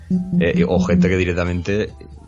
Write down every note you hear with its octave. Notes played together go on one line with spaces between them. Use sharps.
F#3
F3
F3
F#3
F#3
F3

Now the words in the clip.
Eh, o gente que directamente,